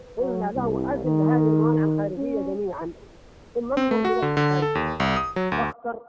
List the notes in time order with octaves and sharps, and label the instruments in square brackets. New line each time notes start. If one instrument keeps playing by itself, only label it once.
[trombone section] F#3
C2
D#3
C#4
[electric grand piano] C4
A3
F#4
D3
D3
A4
D#2
C2
D#6
F#3
D2